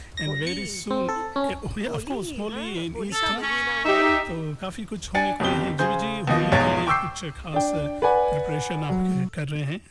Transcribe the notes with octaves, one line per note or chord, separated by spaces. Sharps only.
A#6
C#7
C4
A4
C#4
A4
C#4 C#6
D#4 G4 E5
D4 G#5 A6 C#7
F#1 F2 B2 G4 G7
C#3 G#4 C5 G6
D#2 B2 F3 D#5
B1 E2 G#2 G#3 C#5 A6
G5 C#6 D6 E6 G6 C7
D4 G5
B4 D5 F#5 G#5
F#3